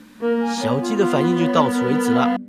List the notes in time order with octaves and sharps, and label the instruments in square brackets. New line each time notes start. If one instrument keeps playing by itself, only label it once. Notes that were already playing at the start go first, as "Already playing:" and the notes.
[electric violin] A#3 [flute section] A#4
[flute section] G#5
[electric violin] B3 [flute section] C#5
[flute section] F4
[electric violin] B3 [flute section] F4
[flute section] F4
C#5
A#4
A#4
A#4
F5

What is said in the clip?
小季的反应就到此为止了，